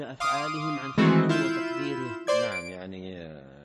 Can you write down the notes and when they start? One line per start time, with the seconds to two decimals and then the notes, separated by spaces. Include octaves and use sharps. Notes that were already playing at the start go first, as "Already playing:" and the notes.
0.20 F5 C6 D6 D#6
0.98 D#3 E3 G#3 A3 C4 F#4
1.29 E4 F4 G6 E7
2.27 C5 D5 G#6
2.52 D7